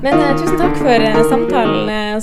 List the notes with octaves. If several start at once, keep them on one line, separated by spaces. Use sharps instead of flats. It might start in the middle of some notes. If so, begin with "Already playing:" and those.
D#3 F4
D#3
D#3
D3
D3
D3
D#3 A#4
A#3
F#3
D#3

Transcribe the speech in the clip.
Men eh, tusen takk for uh, samtalen.